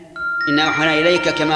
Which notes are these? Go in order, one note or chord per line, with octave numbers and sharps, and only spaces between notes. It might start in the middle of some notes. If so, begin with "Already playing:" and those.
F6
A#6
D7
G7
A#5